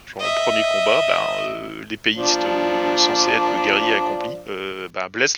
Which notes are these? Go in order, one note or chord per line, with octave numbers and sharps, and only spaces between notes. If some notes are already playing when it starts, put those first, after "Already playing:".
D#5 E5
F3 D4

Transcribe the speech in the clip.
Genre premier combat, ben, euh, l'épéiste euh, censé être le guerrier accompli euh, ben, blesse